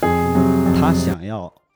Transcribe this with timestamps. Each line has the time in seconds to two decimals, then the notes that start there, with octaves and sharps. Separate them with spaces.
0.03 F2 G#4
0.35 C3 F#3
0.66 F2
0.97 C3